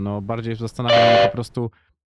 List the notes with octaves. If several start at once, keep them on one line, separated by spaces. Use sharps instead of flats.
B4 D5 F5